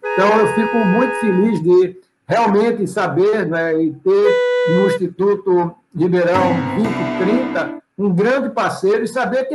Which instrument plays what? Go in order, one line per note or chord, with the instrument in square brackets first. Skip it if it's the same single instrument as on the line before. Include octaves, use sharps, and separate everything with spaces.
[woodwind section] G#4 B4 G#5 A#5
[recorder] B4
[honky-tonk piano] G#1 C#3 A#5 [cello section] B3 C4
[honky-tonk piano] C2 [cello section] B3 D4 E4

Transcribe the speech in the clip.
Então, eu fico muito feliz de realmente saber né, e ter no Instituto Ribeirão 2030 um grande parceiro e saber que